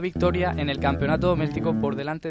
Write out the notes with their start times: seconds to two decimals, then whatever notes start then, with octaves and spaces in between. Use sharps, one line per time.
0.16 E2
0.78 E2
0.99 C2
1.37 D3
1.56 A2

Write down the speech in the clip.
victoria en el campeonato doméstico por delante